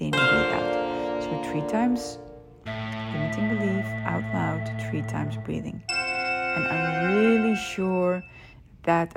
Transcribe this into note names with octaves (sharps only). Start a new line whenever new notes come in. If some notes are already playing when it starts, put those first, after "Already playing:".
A#2 D3 A#3 C5 F5
A2 E5
C4 F4 F#5 E7